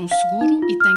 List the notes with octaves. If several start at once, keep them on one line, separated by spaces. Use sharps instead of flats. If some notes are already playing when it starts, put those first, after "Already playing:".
F5
D#4
F4
F6